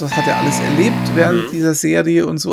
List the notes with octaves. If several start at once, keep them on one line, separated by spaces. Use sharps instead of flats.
B1 A5